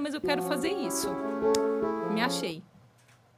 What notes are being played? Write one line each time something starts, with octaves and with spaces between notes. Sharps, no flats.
F3 F#4
C#4
C#4 G4
E4
C#4 G#4
A3
C#4 A4
A3
E4 G#4
F3
C#4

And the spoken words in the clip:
mas eu quero fazer isso. Me achei.